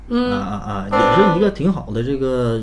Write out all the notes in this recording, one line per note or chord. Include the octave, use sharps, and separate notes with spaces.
B3 C4 D4 C5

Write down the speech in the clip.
嗯啊啊啊，也是一个挺好的这个。